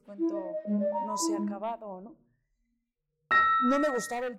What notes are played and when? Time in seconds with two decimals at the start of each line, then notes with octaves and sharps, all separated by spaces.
0.19 E4
0.34 D#5
0.53 D#5
0.66 G#3
0.79 D5
0.93 A#5
1.08 B5
1.21 E4
1.37 G#3
3.31 E6 A#6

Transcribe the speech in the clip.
cuento no se ha acabado, ¿no? No me gustaba el